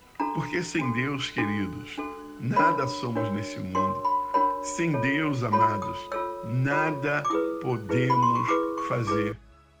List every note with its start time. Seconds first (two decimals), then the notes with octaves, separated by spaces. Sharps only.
0.20 D4 F#4 A4 A#5
0.79 D4 F#4 A4
1.38 D4 F#4 A4
1.97 D4 F#4 A4
2.56 D4 F#4 A#4 C#5 B5
3.16 D4 F#4 A#4 C#5
3.75 D4 F#4 A#4 C#5 C6
4.05 B5
4.34 D4 F#4 A#4 C#5 B5
4.94 F4 A4 C#5
5.52 F4 A4 C#5 B5
5.82 D#6
6.12 F4 A4 C#5 E6
6.71 F4 A4 C#5
7.25 D6
7.30 E4 G#4 B4 D#6
7.89 E4 G#4 B4
8.10 B5
8.23 C6
8.35 C#6
8.48 E4 G#4 B4 D6
8.78 C#6
9.07 E4 G#4 B4 D6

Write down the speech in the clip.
Porque sem Deus, queridos, nada somos nesse mundo. Sem Deus, amados, nada podemos fazer.